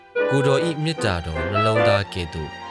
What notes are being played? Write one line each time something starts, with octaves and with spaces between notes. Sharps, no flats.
A2 G#3 D4 B4
A2 G#3 D4
E2 C3 F3 B3
E2 C3 F3 B3 C5
E5
B2 B3 D4 F4 D5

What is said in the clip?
ကိုတော်ဤမေတ္တာတော်နှလုံးသားကဲ့သို့